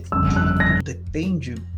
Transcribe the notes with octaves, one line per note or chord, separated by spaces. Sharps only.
G1 F2 C#3 E6
F#6
A#6